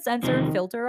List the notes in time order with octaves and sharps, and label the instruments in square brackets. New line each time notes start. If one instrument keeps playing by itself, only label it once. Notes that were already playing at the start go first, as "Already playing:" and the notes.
[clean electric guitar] E2 C3 F3 G#3 [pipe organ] D#3